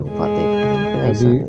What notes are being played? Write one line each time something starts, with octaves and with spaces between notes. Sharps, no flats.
G#3 G#5